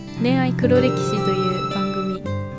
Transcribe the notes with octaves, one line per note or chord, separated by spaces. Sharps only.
C3 F3 F#3
G4 A#4 C5 E6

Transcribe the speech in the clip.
恋愛黒歴史という番組。